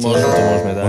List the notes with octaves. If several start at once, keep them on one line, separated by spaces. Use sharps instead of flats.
E2
C#3
F2